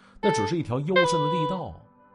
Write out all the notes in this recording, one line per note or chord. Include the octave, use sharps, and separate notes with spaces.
A4
C5
B4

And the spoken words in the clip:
那只是一条幽深的地道。